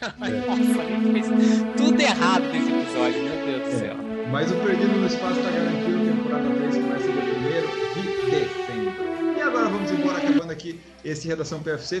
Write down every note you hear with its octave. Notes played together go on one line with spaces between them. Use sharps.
B3
A3
A3
B3
A3
B3
B3
C#4
E4
A4
C#4
A3
B3
A3
B3
C#4
A3
B3
C#4
G4
F#4
A4
G4
F#4
F#4
E4
D4
C#4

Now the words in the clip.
É. Nossa, a gente fez tudo errado nesse episódio, meu Deus do É. céu. Mas o Perdido no Espaço está garantido, temporada 3 começa dia 1 de dezembro. E agora vamos embora, acabando aqui esse Redação PFC.